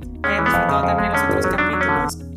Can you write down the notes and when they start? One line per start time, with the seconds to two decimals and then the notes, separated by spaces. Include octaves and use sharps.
0.24 G#3 C#4
0.39 E3
0.46 B3
0.54 F2
0.69 C#3
0.83 F2
0.98 G#3
1.13 D3 C#4
1.29 G1
1.44 F#3
1.58 F#3 D4
1.73 F#3
1.81 C#4
1.89 D3